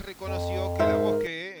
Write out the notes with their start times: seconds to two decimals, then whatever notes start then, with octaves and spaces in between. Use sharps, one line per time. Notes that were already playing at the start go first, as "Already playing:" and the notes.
0.22 F2
0.79 G#2 A#4 C5 E5